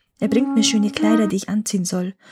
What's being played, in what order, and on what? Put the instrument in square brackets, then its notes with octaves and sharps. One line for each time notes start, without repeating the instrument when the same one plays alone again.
[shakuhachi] C#4
D#4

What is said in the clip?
Er bringt mir schöne Kleider, die ich anziehen soll,